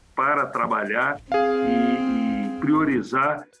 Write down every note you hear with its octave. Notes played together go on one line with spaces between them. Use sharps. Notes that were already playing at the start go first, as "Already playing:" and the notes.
C4 G#4 F5